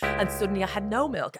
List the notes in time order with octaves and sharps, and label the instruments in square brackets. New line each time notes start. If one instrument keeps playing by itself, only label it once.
[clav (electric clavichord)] C#2 G#3 A3 E4 G4